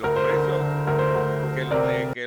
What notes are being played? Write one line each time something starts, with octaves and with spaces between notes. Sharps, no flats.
D2 A#4
C5
D3 A#4
D3
D2 A#4
C5
D2 A#4
D2
C3 A#4 D5